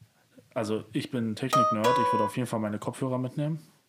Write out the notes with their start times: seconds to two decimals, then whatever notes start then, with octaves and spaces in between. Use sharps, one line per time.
1.53 D#5
1.84 B4 C#5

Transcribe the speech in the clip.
also ich bin Technik-Nerd, ich würde auf jeden Fall meine Kopfhörer mitnehmen,